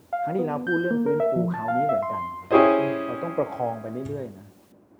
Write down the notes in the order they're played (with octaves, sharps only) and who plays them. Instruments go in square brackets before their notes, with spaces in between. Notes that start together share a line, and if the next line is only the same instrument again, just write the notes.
[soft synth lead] F5
B3
G6
A#3
A#4
E5
F3
A5
F5
E5
C6
[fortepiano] C#4 E4 G4 G#4 C5 D#5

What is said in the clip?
ครั้งที่แล้วพูดเรื่องฟื้นฟูคราวนี้เหมือนกันนะครับอืมเราต้องประคองไปเรื่อยๆนะ